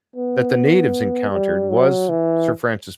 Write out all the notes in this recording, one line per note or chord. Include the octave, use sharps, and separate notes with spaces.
B3
G3
F#3
E3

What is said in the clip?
that the natives encountered was Sir Francis